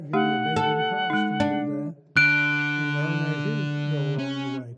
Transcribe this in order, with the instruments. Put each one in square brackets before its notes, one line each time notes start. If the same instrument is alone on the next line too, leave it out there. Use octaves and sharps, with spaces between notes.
[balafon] A3 D#4 G4 [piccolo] F#5
[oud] A4
[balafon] G#3 D#4
[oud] D4
[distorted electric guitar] D3 [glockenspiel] F#6 D7
[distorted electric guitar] C#4